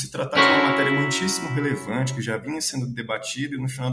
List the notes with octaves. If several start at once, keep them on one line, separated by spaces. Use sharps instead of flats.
C#4 E4 F#4 A#4 C5 C#5